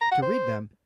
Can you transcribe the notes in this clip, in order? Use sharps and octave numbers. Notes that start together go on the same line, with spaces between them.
A#5
F#5
C5